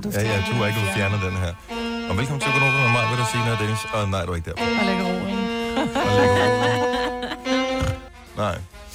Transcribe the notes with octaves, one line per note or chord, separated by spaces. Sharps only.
A3
A#3
A3
A#3
A#3
B3
C4